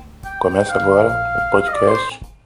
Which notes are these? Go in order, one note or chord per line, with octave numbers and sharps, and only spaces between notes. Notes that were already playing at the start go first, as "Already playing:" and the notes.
G5
G5
G5
F5
F5
D#5
D5
C5